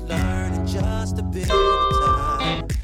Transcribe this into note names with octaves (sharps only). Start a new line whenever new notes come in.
F#2
G4 A#4 C5 D#5 D6
E3 C4